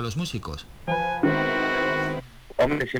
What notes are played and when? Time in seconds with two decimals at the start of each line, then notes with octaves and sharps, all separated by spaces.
0.88 F3 B4 G#5
1.23 D#3 G#3 B3 C4 E4 F#4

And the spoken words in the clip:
los músicos? Hombre,